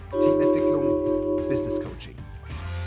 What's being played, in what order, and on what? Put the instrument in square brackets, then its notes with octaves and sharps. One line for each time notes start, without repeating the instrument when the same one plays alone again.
[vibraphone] D#4 F4 G4 C#5 B5 C#6